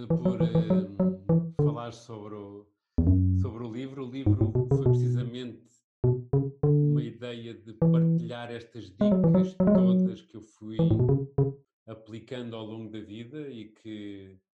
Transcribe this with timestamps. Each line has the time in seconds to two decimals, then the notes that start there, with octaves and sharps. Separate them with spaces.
0.10 E3
0.25 F#3
0.40 E3
0.55 E3
0.70 F#3
1.00 F#3
1.29 E3
1.59 D3
2.98 E2
3.07 F#2
4.26 G#2
4.41 A2
4.55 B2
4.71 C#3
4.86 B2
6.04 B2
6.33 C#3
6.63 D3
7.82 E3
9.01 G#3
9.12 F#3
9.24 E3
9.35 F#3
9.60 F#3
9.67 G#3
9.75 F#3
10.79 E3
10.91 A2
11.00 B2
11.09 C#3
11.38 C#3